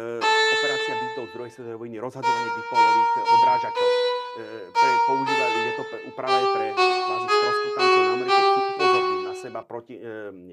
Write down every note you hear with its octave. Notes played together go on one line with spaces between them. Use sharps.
A4
A#4
A#4
A#4
B4
A#4
A4
G4
F#4
G#4
F#4
G4
F#4